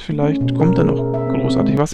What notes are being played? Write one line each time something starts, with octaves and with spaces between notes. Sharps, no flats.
A3
C#4
B2
A#4
G#4
E5
E5
C4
C4
G#3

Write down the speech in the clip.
Vielleicht kommt da noch großartig was.